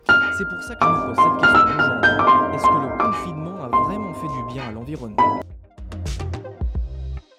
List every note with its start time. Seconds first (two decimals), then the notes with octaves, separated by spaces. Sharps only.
0.09 F6
0.82 D6
1.18 C6
1.43 F6
1.55 E6
1.79 F6
2.03 G6
2.19 D6
2.27 C6
2.64 C6
3.00 D6
3.73 C6
5.18 B5